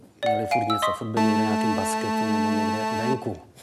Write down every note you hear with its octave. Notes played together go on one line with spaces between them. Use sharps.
D5 F#5
F5 G#5 D7
E6
D#5 C6 C#6 D#6 B6
A3 A5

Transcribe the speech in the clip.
měli furt něco, furt byl někde nějakým basketu nebo někde venku.